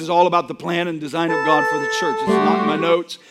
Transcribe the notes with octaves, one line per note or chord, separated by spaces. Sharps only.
A4 B4 A5
G3 A3 F#4 G4 C6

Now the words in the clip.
is all about the plan and design of God for the church. It's not in my notes,